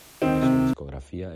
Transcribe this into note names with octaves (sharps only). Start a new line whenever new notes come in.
D#3 C4
C3